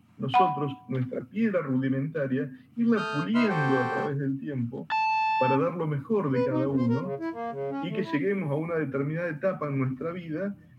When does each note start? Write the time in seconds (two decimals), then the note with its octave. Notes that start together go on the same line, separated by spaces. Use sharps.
0.34 F#5 B5
2.97 A3 D#6 F6 G6
3.35 D#4 B4 E5 C6 E6 F6
3.49 F#4 G4 A4 C5 G5
4.92 A5
6.34 B4
6.51 D#4
6.65 F#2
6.77 C5
6.89 A#4
7.03 C#3
7.20 E4
7.33 A#3
7.51 C#3
7.70 C#4
7.89 A3
8.04 E4